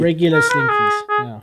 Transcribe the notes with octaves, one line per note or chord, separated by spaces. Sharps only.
A#4
B4
A#4
G#4
G#4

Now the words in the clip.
regular slinkies. Yeah.